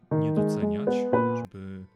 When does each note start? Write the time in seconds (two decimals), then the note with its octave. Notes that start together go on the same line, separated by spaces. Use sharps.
0.11 D#3
0.37 G#3
0.62 G#3
0.87 B3
1.12 A#2 B4